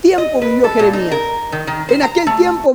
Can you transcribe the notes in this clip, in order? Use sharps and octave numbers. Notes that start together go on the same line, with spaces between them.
D#5
B4
A4
A#2
D#4
A#4
D#3
D#3
C5
A#5
A3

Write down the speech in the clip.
tiempo vivió Jeremías, en aquel tiempo